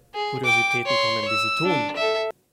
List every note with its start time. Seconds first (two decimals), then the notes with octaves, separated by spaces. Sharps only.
0.14 G#4
0.44 G5 D6
0.86 C#5 C6
1.28 E6
1.64 D4
1.96 A4 E5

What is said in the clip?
Kuriositäten kommen, die sie tun.